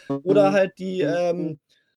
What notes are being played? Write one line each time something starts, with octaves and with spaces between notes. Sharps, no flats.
C#3
D3
D3
D#3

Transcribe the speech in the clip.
oder halt die, ähm,